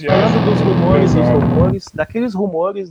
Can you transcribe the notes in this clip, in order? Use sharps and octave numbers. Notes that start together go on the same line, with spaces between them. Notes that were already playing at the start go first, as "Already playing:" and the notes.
B1 E2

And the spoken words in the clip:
falando dos rumores dos pesado. rumores, daqueles rumores